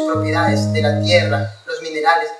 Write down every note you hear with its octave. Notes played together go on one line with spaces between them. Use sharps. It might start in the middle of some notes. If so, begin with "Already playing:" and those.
Already playing: D#4 D#5
G#2
G#2
G#2
G#2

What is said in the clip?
propiedades de la tierra, los minerales,